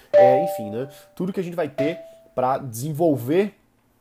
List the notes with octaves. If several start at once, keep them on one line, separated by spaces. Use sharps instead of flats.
D5 G5
E5